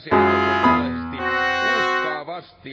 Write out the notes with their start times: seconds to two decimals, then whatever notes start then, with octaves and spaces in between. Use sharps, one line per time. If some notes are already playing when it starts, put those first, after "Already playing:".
0.11 F#2 F#3 G#3 E4 F4 G#4
0.63 E2 B5 D#6
1.19 C4 F#4